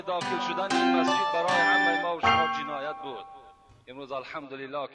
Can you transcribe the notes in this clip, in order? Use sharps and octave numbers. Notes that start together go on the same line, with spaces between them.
G3 B3
C4 F4 F#4 G5
D5 A5
G3 D4 G5 A6
G5 C#6 E6 G6 C7 F7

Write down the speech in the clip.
داخل شدن این مسجد برای همه ما و شما جنایت بود. امروز الحمدلله